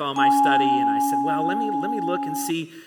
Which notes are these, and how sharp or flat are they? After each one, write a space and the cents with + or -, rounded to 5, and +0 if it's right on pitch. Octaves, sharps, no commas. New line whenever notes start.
C#4 +25 G#5 +0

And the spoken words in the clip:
all my study and I said, well, let me, let me look and see